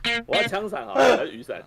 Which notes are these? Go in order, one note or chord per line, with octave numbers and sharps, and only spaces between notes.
A#3
A#3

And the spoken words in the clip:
我要枪伞好了，还是雨伞？